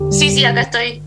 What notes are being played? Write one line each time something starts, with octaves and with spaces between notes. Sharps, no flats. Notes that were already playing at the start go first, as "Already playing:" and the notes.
Already playing: E2 D3 G4
G3
C#3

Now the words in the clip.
Sí, sí, acá estoy.